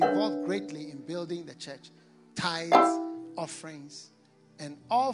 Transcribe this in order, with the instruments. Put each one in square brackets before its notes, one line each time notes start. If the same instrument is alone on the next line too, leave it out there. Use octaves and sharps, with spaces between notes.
[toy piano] D4 A#4 B4 C#5 E5 F#5
[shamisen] E4 G4 F5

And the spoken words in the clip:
involved greatly in building the church. Tithes, offerings, and all